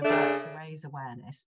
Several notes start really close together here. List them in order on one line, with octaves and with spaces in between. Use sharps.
D4 A3 C#3